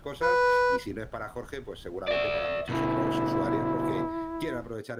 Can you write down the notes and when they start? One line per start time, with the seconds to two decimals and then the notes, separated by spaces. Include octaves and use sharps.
0.22 B4
2.08 D5 E5
2.69 B2 D3 E4